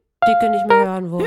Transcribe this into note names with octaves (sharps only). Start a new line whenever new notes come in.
F5
A#4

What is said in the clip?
dicke nicht mehr hören wollen.